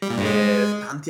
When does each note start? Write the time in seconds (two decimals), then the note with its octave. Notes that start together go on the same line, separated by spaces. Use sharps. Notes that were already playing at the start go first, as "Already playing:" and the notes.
0.02 G3
0.10 A#2
0.18 G2
0.25 G#3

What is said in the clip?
eh, tanti